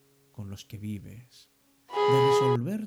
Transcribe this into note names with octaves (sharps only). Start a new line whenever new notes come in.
G#4 B5